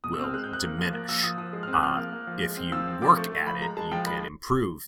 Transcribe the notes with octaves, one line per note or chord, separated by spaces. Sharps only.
B2 D#6
E6
C4 F6
G#3 F#6
G6
C4 F#6
A#3
F3
A#3 F#6
F3 E6
F3 D#6
F3 D#6
G#3
F6
C4
F#6
F3 F6
A#3
A#3
F3
G#3
C4
F3 E6
C4
F3 D6
A3 C#6
A3
F3 B5
G#3 A#5
G#3 A5
F3 G5
G#3 B5